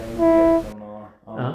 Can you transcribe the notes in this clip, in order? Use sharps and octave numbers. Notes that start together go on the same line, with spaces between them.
E4